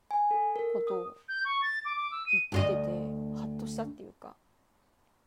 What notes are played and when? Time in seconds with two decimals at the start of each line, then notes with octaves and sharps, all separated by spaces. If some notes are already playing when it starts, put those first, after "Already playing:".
0.11 G#5
0.31 A4
0.56 A#4
0.87 D#6
1.28 G6
1.45 C#6
1.62 A6
1.85 D6
1.96 D6
2.11 E6
2.26 D#7
2.52 D2 F4 D#5